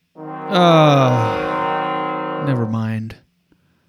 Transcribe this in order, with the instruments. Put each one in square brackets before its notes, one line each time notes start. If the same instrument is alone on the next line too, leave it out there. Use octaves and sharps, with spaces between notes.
[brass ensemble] D#3 F#3 C4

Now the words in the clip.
Uh, never mind.